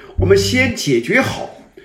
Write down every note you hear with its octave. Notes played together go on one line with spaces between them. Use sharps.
G2